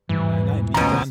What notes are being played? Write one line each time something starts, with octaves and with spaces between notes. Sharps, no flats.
E1 G#2 E3 G3
D2 B2 F3 A3 C#4 A#5